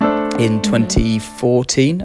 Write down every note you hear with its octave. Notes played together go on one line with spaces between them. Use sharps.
A3 D4 A4 C5